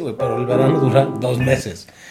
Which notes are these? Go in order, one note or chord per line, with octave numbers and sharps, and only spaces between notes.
F#4 G#4 C5 C#5 G5 D6
G4
D#3 G#3 C4 E4 F#4 G4
G1 C2 A6 D#7 F7